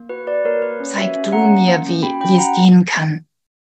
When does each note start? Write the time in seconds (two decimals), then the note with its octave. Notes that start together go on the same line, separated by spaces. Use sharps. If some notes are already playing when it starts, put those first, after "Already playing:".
Already playing: A#3
0.09 F#4 B4
0.27 F#4 B4 D5
0.45 A#3 A#4 C#5
0.62 A#3 B4
0.80 C#4
0.97 F#4 C#5 E5
1.16 C#4
1.32 A#3 F#5 A#5
1.51 C#4
1.68 A#3
1.86 C#4
2.03 F#4 G5 B5
2.20 C#4 G5 B5
2.38 F#4 F#5 A#5